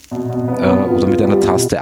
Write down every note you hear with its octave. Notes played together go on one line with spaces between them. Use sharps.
B2
B2
B3
B3
F4
F4
G3
B2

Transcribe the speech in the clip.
äh, oder mit einer Taste